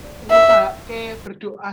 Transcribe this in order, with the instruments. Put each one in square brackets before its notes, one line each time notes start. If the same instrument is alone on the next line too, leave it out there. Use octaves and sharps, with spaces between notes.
[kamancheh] E5